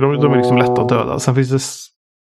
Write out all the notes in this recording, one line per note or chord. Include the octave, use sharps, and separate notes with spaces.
B2